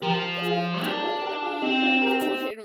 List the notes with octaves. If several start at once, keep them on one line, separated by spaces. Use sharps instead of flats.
F3 G4 A#4
F4 G#4
D4 D#4 G4
A#4
F4 G#4
G4 A#4
F4 G#4
C4 D#4 G4
D4 F4
G4 A#4
D#4 G4